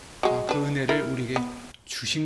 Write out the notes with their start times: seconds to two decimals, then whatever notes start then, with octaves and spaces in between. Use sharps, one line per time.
0.23 F#3 G#3
0.49 D4 B4
0.89 E4 A#4 B5
1.36 B3